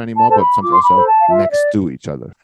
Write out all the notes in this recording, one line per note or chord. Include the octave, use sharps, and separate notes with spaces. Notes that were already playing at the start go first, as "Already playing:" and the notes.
A5
A4 C5 A5
B5
F4 D6
C6
B5
A4 C5
A5
F5
F4 E5
D5